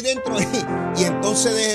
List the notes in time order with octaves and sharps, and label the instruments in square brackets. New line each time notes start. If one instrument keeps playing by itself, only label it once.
[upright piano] C5
F2 C3 A3 A4
G4
G4
F1 F2 F3 G4
F4
A4
D4
F1 F2 C3 A3 C4